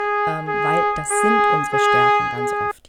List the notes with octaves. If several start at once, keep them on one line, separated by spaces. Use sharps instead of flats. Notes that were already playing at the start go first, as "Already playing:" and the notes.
Already playing: G#4
G#4
G#4
G#4
G#4